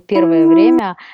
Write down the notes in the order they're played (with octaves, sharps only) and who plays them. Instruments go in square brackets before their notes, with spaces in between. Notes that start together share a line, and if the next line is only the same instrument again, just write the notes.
[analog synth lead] E4